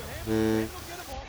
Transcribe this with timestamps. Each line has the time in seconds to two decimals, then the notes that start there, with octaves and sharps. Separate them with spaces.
0.24 A2